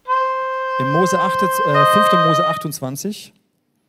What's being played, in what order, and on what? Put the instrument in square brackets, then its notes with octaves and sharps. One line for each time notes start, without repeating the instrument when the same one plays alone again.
[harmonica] C5
[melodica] D#5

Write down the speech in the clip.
Im Mose 8, äh, 5. Mose 28.